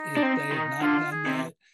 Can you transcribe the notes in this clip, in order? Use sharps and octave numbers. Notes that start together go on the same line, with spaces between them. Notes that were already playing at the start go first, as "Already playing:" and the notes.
Already playing: D#4
D4
C4
D#3
D3 F4
G#4
C3